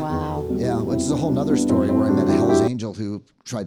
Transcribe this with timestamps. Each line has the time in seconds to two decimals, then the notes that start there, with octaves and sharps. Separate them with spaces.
0.09 E2 B3
0.36 F#4 A4
0.49 B2 G3
0.62 E4 G4
0.90 E2 C4 E4
1.09 B3 D4
1.29 B2 G3 C4
1.49 B3 D4
1.69 F#2 C4 E4
1.89 C4 E4
2.09 D3 G3 D4 F#4
2.29 E4 G4
2.39 F#4
2.49 E4 G4